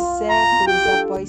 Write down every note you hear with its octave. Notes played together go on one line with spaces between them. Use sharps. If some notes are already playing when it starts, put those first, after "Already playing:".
Already playing: F4
A#5
G4 G5
A4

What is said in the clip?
séculos após